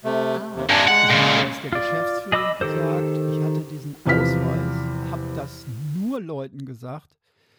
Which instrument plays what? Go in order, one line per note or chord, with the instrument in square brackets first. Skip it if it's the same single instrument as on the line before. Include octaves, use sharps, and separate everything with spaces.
[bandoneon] C3 A3
D#2 C3
[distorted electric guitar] G2 C3 [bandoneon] D4 G#5 A#5
[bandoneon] G#3 [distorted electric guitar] F#5
[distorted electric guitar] A#2 C#3
[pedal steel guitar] F4 D5
G#4 D#5 B5 D6 E6
D#3 G4 A4 C5
[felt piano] E2 C3 F3 B4 F6 B6